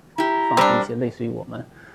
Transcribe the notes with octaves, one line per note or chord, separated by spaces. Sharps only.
E4 G4 A#5
G3 C4 D4 A#4